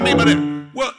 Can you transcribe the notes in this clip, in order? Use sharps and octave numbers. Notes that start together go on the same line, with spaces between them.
F#2
E3
D3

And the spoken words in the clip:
mean by that? Well,